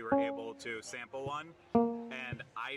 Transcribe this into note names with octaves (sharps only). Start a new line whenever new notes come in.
C#4
A#3